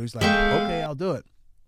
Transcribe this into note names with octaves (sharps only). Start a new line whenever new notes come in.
G#3 B3 A4 E5 F5 G5 C#6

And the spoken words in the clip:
He's like, Okay, I'll do it.